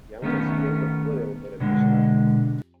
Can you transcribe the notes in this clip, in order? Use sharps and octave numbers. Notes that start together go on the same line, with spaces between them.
D#3 A3 B3 C#4
B2 D3 G#3